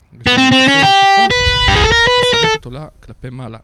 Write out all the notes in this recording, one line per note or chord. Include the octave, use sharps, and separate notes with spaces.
B3
C4
C4
C#4
G4
B4
G4
G#4
A4
A#4
B4
B4
A#4
A4